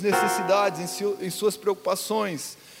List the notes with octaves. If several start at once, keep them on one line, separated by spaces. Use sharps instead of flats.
C4 F4 F#4 A#4